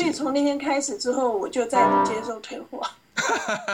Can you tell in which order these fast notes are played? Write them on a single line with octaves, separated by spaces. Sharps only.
G3 G2 C3